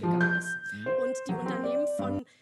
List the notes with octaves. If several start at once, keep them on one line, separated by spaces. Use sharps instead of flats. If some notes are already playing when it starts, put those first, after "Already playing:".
F3
G6
C5
F#3
C4
D5
G2